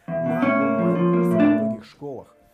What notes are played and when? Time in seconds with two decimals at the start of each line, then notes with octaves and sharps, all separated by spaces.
0.08 E2
0.26 B2
0.42 A2 C#4
0.61 A#3
0.78 F3
0.95 F3
1.13 A#3
1.31 A2
1.40 D4